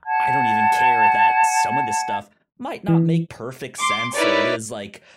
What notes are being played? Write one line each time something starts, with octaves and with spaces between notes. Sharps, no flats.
F#5 A5 G#6
E3
C6 D6
D#4 E4 A#4 B4 C#5 D5